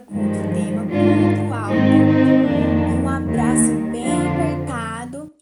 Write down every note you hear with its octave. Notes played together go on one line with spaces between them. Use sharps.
G2 D#3 F3 G#3
G#2 D#3 D4 F4
G#2 D#3 C4 D#4
C4 D#4
F2 D#3 A#3 D4
D#2 D#3
F2 D3 F3 D4 F4